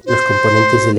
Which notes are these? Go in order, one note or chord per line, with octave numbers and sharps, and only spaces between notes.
C5